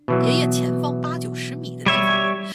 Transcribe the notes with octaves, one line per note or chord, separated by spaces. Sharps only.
B2 E3 F#3
G3 C#5 E5